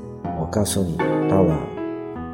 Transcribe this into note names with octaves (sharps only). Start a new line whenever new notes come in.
F2
D#3 C4 F#4 A5